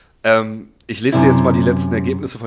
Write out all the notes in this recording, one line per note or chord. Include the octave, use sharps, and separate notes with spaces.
F#2 C3 E4